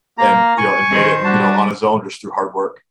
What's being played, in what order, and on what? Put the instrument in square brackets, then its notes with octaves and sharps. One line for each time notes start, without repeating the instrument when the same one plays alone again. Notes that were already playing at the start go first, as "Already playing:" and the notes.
[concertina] A#3 A#5
G#5 C#6
[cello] D#3 C5
[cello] G3 [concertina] D4 F#4 A5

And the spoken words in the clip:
and, you know, and made it, you know, on his own just through hard work.